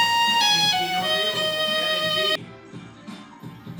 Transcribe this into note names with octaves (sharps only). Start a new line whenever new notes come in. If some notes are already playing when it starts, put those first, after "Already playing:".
Already playing: A#5
G#5
F#5
D#5
D#5